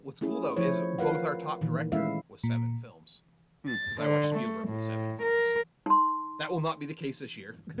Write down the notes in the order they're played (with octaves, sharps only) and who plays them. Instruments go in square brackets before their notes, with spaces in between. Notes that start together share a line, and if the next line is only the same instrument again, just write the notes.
[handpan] A3 C#4 E4 G#4
F3 A3 E4 C5 C#5
F4 A#4 B4 F5 F#5
A#2 D#3 E3
G#3 A3 C#4 E4 E5 F5
[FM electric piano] A#2
[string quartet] A6
D3
A3
A2
A#4
[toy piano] D#4 C6